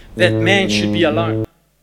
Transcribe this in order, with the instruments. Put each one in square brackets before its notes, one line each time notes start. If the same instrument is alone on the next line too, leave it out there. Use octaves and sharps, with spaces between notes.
[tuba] A2
G#2
A2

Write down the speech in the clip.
that man should be alone.